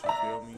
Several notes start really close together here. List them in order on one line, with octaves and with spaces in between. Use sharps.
D5 E5 A#5